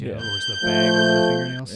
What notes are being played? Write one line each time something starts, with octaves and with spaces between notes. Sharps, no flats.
G6
F3 A3